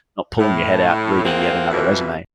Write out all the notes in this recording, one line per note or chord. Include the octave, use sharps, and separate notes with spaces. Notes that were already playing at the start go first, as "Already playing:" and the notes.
A2
A2 A#3 C4 F4 G#4 F#5
F2 B2 E3